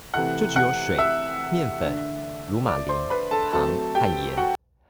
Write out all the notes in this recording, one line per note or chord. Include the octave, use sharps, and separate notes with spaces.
C3 E3 A3 E4 F#5 F#6
F#5 F#6
E5 E6
D3 A3 D4
D5 D6
C5 C6
B4 B5
A4 A5
F#3 A3 C4 A4 A5
G4 G5
F#4 F#5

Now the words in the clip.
就只有水。面粉、乳马林、糖和盐，